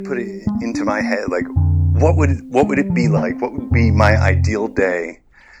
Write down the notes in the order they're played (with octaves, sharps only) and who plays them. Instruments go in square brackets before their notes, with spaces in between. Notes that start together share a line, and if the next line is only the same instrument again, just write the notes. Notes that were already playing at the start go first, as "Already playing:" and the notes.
Already playing: [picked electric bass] G3
G#3
A#3
C4
D4
C4
A#3
C4
C4
F2 D3
G#3
G3
F3
D#3
A#3
C4
C4
F2 C3 C4
C4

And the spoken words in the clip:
put it into my head, like what would what would it be like? What would be my ideal day?